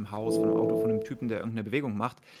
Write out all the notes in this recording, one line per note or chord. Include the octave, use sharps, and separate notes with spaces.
A#1 A2 E3 A3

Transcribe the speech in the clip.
einem Haus, von einem Auto, von einem Typen, der irgendeine Bewegung macht,